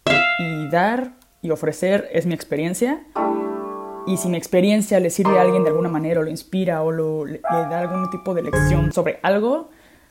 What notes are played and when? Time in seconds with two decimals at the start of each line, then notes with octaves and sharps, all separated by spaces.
0.07 E5 F5
3.15 G3 A3 D4 E4
5.25 D#3 D#4 C5 D5 C6 D6
7.44 E5 F5 G5 G#5 D6
7.94 D6
8.53 A1 F#2 D3 G#4 C5 G#6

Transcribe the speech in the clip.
y dar y ofrecer es mi experiencia. Y si mi experiencia le sirve a alguien de alguna manera o lo inspira o lo, le, le da algún tipo de lección sobre algo,